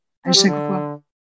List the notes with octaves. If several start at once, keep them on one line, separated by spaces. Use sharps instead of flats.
C4
G3
D3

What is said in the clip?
à chaque fois